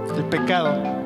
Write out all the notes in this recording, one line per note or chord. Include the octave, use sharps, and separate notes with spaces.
E3
B3 F#4
G3 D5
F#5